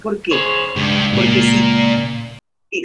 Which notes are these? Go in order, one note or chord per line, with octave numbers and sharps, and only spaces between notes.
G#4 C5 C#5
C#2 G2
A#2